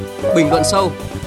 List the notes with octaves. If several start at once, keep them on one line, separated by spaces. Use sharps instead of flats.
C#5
D#5
F#5
D#5